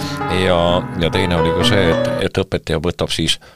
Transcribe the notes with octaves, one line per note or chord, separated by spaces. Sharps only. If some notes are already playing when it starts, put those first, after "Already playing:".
Already playing: F#1 F#2 D3 G#4
G#4
C#2 B2
A4
B4
E1 E2 B2 D5
D5
C#5